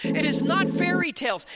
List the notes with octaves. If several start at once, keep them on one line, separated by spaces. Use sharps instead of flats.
E3 G#3 A#3 C4 C#4 A4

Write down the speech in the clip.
It is not fairy tales.